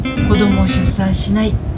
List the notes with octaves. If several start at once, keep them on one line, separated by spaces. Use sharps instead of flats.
C4
G#2 G3 B3 D4
B3
C4
B2 G3 B3 C4